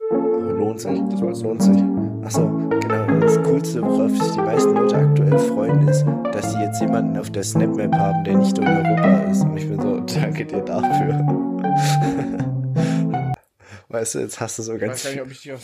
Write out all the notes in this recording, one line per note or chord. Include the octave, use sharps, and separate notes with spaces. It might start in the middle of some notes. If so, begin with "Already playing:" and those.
Already playing: A4
F3 A#3 C#4
A#2
G3 A#3 C#4
A#2
G3 A#3 C#4
A2
E3 A3 C#4
A2 A#4
A4
E3 A3 C#4 G#4
A#4
A4
E3
G#3 C4
E3 A4
G4
A4
G#3 C4 G#4
G#4
D3 A4
F3 A#3 C#4 B4
D3 B4
C5
F3 A#3 C#4
D5
A2 F5
E3 A3 C4
A2
E3 A3 C4
E3 G5
G3
C4
G5
E3 F#5
F5
D#5
G3 C4 E5
D#3
F#3 B3
D#3
F#3 B3
G5
D3 F#5
F#3 A#3 C#4
D3 G5
F#3 A#3 C#4
C3
E3 A3 C4
C3 F#5